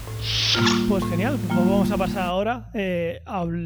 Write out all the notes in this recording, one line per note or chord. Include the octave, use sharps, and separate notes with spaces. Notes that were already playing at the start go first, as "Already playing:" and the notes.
A2
G3 A#3 F4
A2
G3 A#3 F4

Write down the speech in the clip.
Pues genial, pues vamos a pasar ahora eh, a,